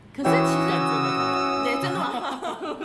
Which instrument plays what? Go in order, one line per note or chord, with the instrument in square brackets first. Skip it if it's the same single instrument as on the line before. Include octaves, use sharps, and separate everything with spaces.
[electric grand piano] E3 G5 [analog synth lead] C#4 [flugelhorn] F#4 [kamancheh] D#6 E6